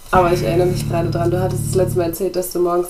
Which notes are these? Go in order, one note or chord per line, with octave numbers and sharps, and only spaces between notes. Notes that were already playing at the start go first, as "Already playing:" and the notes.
D1 A1 G2 A#2